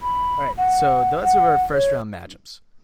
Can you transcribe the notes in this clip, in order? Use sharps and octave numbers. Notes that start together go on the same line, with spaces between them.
B5
F#5
F#5
C#5